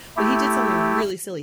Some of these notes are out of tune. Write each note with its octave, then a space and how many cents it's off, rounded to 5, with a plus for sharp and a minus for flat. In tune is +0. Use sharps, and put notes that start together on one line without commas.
A3 +0 E4 -10 G4 +0